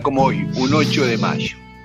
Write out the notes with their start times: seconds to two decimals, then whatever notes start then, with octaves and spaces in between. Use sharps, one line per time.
0.19 C#3 E3 G#3
0.70 B2 F#3 A3
1.19 C#3 F#3 A3 B4